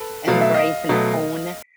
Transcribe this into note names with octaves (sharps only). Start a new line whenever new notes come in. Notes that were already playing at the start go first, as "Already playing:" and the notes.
Already playing: A4 B4
B2 F#3 A3 F5
E5
D#5 F5
B2 F#3 A3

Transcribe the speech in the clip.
embrace and own